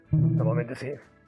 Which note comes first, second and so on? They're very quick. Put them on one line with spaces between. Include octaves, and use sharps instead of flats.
D#3 B2 E3